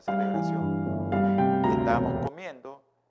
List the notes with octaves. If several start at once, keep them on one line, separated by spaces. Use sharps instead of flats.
G3 F5
E3
G2
G1
G3 F5
C3 G5
D2 A#5
E1